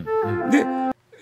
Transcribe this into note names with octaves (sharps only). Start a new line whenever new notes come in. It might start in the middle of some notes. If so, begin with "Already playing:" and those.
A4
F4
C4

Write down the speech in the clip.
で